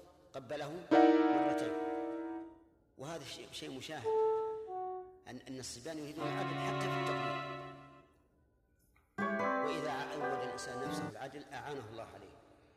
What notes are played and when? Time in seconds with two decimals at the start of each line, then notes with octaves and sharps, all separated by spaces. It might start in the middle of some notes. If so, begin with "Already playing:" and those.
0.91 D#4 E4 A#4 D5 E5 F#5
4.05 A4
4.66 F#4
6.18 C#3 F4 F#4 D5 E5
9.18 G#3 E4 G4 C#5
9.39 C4 B4 D5
10.20 B3 G4
10.84 F2 D#3 D4